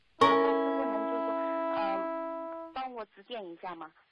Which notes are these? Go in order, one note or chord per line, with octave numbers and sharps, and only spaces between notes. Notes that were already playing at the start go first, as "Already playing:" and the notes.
C#4 E4 A#4 C#6